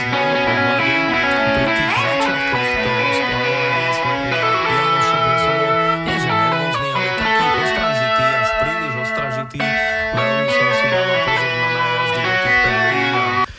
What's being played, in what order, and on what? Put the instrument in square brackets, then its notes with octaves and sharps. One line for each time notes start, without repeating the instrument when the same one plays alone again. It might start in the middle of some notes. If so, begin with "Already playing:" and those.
Already playing: [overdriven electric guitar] B2
[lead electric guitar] C#4
C#4
E4
C#4
[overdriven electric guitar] C#3 [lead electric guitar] E4
[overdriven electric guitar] B2
[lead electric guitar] E4
C#4
[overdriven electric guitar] A2
[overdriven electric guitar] A2 [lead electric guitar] E4
[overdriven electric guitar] B2
[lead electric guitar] C#5
[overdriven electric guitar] E3
C#3
[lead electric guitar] A4
B4
[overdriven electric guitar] C#3
[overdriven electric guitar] B2 [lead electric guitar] B4
[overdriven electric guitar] A2
C#3
B2
C#3
E3
C#3
[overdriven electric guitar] E3 [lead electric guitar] B4
[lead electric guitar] A4
F#4
A4
F#4
A4
B4
C#5
[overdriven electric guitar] F#3 [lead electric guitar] B4
[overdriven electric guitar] A3
[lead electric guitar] A4
[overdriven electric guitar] B3
[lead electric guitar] F#4
[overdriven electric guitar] A3
[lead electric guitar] F#5
E5
[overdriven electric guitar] A3 [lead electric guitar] F#5
[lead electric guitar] C#5
[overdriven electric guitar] B3
A3
F#3
E3
[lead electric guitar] A4
B4
[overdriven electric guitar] E3
[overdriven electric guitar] F#3 [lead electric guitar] F#4
[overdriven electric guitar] B3
A3
C#3
B2